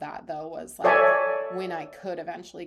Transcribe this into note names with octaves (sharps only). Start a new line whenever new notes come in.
A4 C#5 D5 E5 G#5